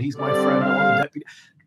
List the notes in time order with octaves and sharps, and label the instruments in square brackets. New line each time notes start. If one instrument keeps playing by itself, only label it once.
[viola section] D3 G3 C4 D5
F5